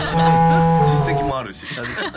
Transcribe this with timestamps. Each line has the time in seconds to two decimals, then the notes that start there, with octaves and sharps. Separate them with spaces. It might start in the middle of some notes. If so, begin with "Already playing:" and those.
0.13 E3
0.79 D3
1.01 C#3